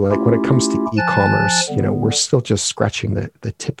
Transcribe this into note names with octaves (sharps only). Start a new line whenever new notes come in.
A3 C#4 E4 F4 G4
F3 G#5 A5 F#6 A6
D3 G3 B3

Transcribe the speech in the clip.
Like when it comes to e-commerce, you know, we're still just scratching the, the tip